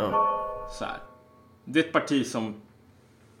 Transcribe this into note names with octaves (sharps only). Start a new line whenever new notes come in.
G#4 B4 C5 D#5 A5 C#6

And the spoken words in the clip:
Ja. Så här. Det är ett parti som